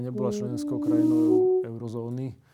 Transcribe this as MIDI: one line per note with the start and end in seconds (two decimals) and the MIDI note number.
0.15 0.45 56
0.49 1.09 62
0.85 1.36 63
1.28 1.60 66